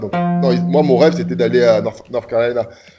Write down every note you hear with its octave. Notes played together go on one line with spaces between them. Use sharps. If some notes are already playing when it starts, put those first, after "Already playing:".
F3 C5 F5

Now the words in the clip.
Donc, non, moi, mon rêve, c'était d'aller à North, North, Carolina.